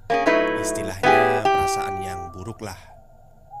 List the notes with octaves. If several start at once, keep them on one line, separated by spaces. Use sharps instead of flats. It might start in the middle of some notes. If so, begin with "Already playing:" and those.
A#3 C#4 G#4
F#3 A3 D#4 E4 B4
B3 E4 G4 G#4
G4